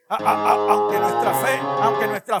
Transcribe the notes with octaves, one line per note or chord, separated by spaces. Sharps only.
G#2
A#2
C3
C#3
C3
C3